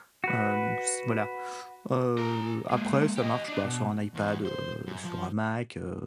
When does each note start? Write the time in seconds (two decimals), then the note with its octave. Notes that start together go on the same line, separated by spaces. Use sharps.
0.24 F#4 B4
2.18 A4 A#5
2.71 G#3 A#3
3.17 G4 D#5
3.48 D4 D#4
3.64 B2
4.14 E2
4.45 C5
4.86 F#2
5.05 F3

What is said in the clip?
donc voilà. après, ça marche bah, sur un iPad, sur un Mac,